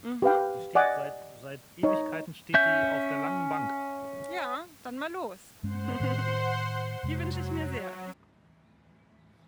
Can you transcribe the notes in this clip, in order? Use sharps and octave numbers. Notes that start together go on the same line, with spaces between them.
G4 B4 F5 G5
D5 D#5 F#5 G#5 D6
D#4 C#5
C#4 E5 G6
G2 G#3 C#4 C5 F#5 C6
A2 D#3
F2 C3 F#3 G#3